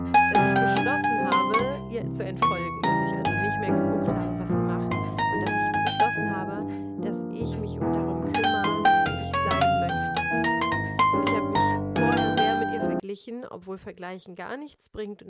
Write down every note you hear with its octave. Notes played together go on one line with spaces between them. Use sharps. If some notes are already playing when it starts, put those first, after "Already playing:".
Already playing: F2
G#5
C3 G3 G#5
G5
G2 G#5
G#5
G3 C4
C6
C#6
C2 C6
C3 E3
E2 C#6
C#3 E3 G3 A#5
G#1 G#5
G2 E3 G3 C#4
A#1
A#2 F3
G#1 C6
A#5
G#2 F3 G#3
G#5
G#1 G#5
G5
G#5
G#2 E3 G#3
G2
F3 A#3
E1
E2 E3
G2
G#5
G5
E3 G#3 C6
G5
F1 F5
C#5
F2 C#3 E5
F5
E2 G5
G#5
E3 A#3 E4
A#5
C6
G#1 A#5
C6
G2 G3 C#4
C6
G1 A#5
G2 E3 A#3 G#5
F5
G5
G2 G5
F3 G#3 C4 E4